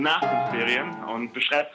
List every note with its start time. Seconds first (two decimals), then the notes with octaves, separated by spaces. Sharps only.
0.22 C3 G3 G#4 F5 G#5
0.46 A2 G3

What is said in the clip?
nach den Ferien und beschreibt